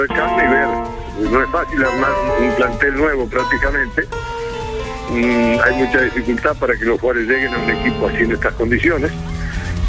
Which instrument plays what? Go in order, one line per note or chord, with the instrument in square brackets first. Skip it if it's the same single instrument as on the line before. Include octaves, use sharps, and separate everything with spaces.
[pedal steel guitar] A#3 F4 A4 A#4 E5
[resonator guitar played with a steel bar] C4 C5 E5
[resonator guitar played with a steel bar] F#4 [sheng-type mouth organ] C5 B5 E6
[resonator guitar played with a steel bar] G3 [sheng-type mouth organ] D5
[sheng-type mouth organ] G#4 A4
[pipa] B4
[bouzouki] A#4
A4
C4
D4
B3
A#4
[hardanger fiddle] C4 F5
[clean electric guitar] D#2 G#3 A3
[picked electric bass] G1
E2
F2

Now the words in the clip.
de calma y ver. No es fácil armar un plantel nuevo prácticamente Mm, hay mucha dificultad para que los jugadores lleguen a un equipo así en estas condiciones.